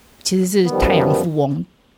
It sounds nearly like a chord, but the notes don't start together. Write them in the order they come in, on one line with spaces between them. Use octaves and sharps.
B3 D#3 G3 F3 F#2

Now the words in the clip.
其实是太阳富翁，